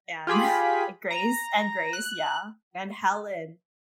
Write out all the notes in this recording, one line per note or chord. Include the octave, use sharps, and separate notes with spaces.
F4 G4 G#4 B5
A#5
F#6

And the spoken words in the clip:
and Grace and Grace, yeah, and Helen.